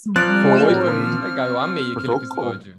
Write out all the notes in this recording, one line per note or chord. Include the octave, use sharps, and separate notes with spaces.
F3 C4 D5 A#5 F6 F#6 A6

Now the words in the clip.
Foi, Muito. foi Foi. muito legal. Eu amei aquele Tocou. episódio.